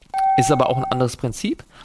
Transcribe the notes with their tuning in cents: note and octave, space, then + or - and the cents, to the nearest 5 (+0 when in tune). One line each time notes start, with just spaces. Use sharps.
G5 -25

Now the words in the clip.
ist aber auch ein anderes Prinzip.